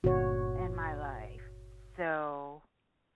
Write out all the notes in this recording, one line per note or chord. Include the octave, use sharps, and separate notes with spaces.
G1 A#2 D3 F#4 C#5